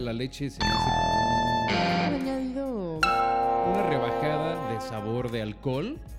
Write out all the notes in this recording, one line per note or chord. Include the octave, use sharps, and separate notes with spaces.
E1 A5
G2 F3
A#2 C4 G5 E6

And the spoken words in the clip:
la leche se me hace como un... Un añadido una rebajada de sabor de alcohol.